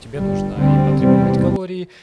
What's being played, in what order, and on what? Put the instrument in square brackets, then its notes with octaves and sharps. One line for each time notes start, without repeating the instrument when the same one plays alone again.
[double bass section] G1 G2 G3
D2 D3 G3 C4
E2 C3 G3 C4